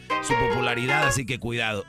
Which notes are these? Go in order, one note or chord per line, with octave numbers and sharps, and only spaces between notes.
D#4 G4 C5 D#5
A#3 A#4 C#5
F4 G#4
A#3
F4 G#4
C#5